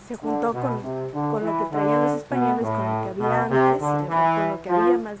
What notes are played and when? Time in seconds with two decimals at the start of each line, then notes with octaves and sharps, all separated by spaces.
0.23 D3
0.53 B2
0.83 C3
1.13 D3
1.42 E3
1.72 D3
2.31 B2
2.61 A2
3.20 B2
3.50 C3
3.80 D3
4.09 E3
4.69 F3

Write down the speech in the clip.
se juntó con, con lo que traían los españoles, con lo que había antes, eh, o con lo que había más